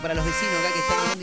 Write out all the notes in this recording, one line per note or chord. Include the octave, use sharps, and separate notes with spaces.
C4 C5
A4
A#3 A#4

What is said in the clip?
para los vecinos acá que están mirando